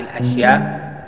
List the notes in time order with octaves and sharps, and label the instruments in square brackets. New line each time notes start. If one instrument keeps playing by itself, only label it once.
[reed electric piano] B2
B3
G#3
D3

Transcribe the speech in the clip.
الأشياء